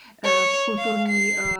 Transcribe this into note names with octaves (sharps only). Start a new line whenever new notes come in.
C#5
F5
C7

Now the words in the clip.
uh, kulturní uh,